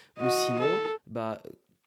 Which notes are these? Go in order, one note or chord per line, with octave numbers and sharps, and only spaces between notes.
F#4 D#5
A4